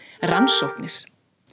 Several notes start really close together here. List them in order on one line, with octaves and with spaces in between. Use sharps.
A4 A#4 G4 G5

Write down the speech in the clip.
rannsóknir.